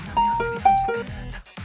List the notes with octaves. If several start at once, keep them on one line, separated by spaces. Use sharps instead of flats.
A#5
A#4
G5
A#4